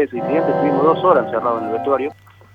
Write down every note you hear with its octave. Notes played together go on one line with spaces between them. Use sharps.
B2 D3 E3 F#3 G3 C4
D#3 F#3 G#3
A#2 A#3 C4